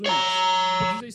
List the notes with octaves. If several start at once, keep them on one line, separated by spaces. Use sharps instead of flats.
C#5 A#5